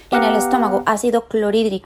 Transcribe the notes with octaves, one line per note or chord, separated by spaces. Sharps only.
B3 G4 F5 F#5 A#5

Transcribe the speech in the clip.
en el estómago, ácido clorhídrico.